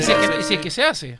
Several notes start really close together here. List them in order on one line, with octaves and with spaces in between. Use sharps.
D#4 D5 C5 A#4